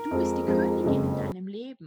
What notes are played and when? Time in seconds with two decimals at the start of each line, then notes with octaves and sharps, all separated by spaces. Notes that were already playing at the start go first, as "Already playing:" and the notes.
Already playing: A#4
0.11 F2 F3 G#3
0.47 F2 F3 G#3
0.84 F#1 F2 C#3 G#3